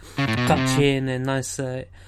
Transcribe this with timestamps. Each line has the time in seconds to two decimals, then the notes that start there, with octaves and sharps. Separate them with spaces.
0.18 C#3
0.28 A2
0.37 B2
0.47 F2
0.56 C3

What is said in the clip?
touch in and nice uh,